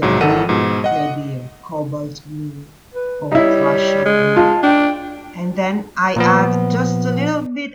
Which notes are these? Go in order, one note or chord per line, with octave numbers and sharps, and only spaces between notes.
A#1 G#2 F#3
G#1 D#3 D#4 A4 F#5 D#7
G#2 B2
D#5 F#5
B4
G3 D#4 E4 C#5
G#3
F4 A5
D4 G5
A#2 F3 B3